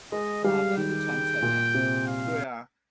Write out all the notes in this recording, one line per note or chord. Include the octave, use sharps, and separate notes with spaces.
G#3 D#5
G3 F5
D#3 G5
A#2
C3
F5